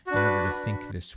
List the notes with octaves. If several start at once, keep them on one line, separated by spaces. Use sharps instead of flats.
D4 F#4 B4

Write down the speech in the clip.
in order to think this